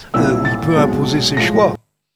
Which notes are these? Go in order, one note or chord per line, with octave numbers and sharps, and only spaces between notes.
B1 A#2 G3 C4 E4 E6
A6
B1 B2 G#3 C4
A2 F3 G#3 A#6